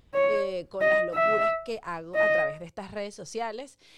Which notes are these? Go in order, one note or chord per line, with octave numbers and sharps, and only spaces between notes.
C#5
D#5
E5
D#5